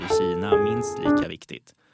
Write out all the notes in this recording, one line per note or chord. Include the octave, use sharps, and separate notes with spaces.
A4
G#4
D4